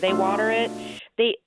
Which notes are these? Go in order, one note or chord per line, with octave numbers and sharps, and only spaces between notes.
B2 A3 D4 F4 C6 E6
B5 D6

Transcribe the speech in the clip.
they water it. They